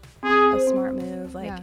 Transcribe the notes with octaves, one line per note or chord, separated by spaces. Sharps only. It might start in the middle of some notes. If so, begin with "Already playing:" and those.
C4 G#4
C4
C5
C4